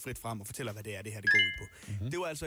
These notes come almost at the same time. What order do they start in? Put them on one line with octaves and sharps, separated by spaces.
G#6 A6 C7 F#7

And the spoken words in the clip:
frit frem og fortæller, hvad det er, det her det går ud på. Mm-hmm. Det var altså